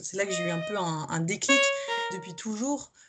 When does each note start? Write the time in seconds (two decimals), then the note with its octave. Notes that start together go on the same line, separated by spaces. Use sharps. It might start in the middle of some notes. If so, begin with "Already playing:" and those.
0.28 D#5
1.48 C#5
1.88 A#4